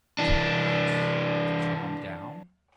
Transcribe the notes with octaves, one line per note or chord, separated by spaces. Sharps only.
E3 D4